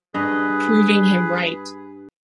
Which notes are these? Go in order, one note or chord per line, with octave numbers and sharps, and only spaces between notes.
G2 G#4 B4 D#5